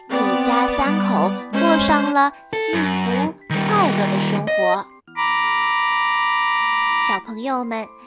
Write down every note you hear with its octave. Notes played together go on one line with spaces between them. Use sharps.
B3 C4 D5
G3
G#3 C#4 C5
A4
F#2
D#3 G3
D#5
A#5 B5 D6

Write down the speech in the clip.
一家三口过上了幸福快乐的生活。小朋友们，